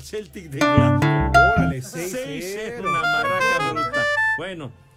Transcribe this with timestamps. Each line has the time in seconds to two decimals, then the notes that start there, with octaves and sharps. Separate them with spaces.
0.61 D4
0.77 G2 C3 B3
1.02 A2 D3
1.20 C2
1.34 F5
1.56 D#1 E3 C4
2.85 D6
3.03 F5
3.24 C#5
3.40 C5
3.59 G#4
3.76 E5
3.93 D5
4.17 A5